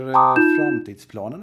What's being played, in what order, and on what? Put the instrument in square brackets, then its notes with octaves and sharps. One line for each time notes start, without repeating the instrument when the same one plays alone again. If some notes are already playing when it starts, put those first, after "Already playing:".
[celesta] G5 A5 A#5 C6 D6 D#6
D#4 F4 G6 E7